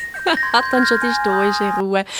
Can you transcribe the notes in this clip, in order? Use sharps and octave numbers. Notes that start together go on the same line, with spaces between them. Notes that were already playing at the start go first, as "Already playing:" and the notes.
Already playing: A#6
G6
A#6
C6 G#6
G6
F6 G#6
G6 A#6
G#5
C6 D#6 G6
G#5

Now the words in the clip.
hat dann schon die stoische Ruhe.